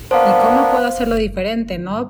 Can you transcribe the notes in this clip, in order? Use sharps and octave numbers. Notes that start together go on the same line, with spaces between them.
A#3 B3 D4 C5 F5